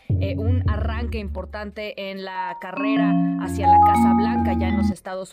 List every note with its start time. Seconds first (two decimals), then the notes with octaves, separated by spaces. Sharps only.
0.10 F#2
0.66 D2
2.35 A#5
2.77 C#4
2.96 F3
3.43 F2
3.63 G#5
3.82 D#6
3.95 A#3
4.36 E2
4.70 G#3